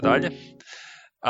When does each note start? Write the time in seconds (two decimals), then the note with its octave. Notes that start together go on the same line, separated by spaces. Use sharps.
0.02 E2 C#3 F#3 C#4